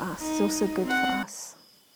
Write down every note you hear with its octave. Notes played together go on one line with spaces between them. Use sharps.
D#4
C4 F#5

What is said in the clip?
us, is also good for us.